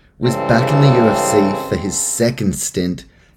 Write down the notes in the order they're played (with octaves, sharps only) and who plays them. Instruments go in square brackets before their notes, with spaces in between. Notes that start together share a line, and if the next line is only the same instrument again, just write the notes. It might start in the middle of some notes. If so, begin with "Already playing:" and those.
[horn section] G2 C#3 E3 G#3 C4 A4